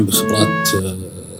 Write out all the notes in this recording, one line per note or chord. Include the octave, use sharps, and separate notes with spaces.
A3 C#5
E3